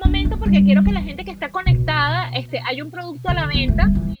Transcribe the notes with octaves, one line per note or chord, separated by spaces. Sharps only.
D4
A3
G3
E3
B2
D3
B3
A3
G3
E3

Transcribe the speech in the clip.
momento porque quiero que la gente que está conectada, este, hay un producto a la venta